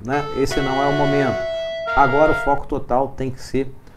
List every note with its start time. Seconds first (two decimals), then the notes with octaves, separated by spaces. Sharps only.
0.13 A4
0.52 F#4 E5
1.87 A#4 F5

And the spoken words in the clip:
Né? Esse não é o momento. Agora o foco total tem que ser